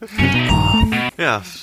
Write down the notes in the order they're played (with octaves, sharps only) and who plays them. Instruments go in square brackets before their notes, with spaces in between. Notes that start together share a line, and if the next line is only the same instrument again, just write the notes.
[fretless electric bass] F#2 C3 [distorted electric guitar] C#4
[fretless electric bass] B2 [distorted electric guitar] D#4 E5
[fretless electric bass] A#1 G2 D#3 [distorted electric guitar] A#5
[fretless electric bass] A3
[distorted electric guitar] B2